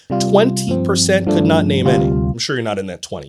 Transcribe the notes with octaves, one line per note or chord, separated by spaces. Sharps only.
C3 G3 F4
G2 F3 C4
G2 F3 A3 D4
D2 C3 G3 F4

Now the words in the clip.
20% could not name any. I'm sure you're not in that 20.